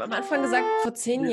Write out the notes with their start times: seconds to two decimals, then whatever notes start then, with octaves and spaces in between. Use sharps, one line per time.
0.10 G4
0.33 F4
0.56 A4